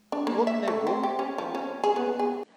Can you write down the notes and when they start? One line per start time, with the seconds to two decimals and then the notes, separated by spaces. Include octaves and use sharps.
0.12 D4
0.27 A#3
0.47 E5
0.68 A3
0.87 C4
1.03 G4
1.19 C#4
1.38 F3
1.55 C#4
1.84 G#4
1.96 B3
2.19 G#4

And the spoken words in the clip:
o outro negou.